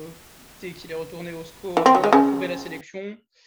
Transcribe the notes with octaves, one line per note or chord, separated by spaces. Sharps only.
E3
C4
F#3
G#3
C#3